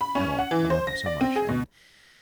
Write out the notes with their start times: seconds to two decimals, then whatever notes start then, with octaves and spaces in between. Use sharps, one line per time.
0.01 B5
0.15 C#4
0.39 F#5
0.51 E3
0.70 C5
0.87 A#6
1.06 D5
1.21 C4
1.36 G#4
1.49 B2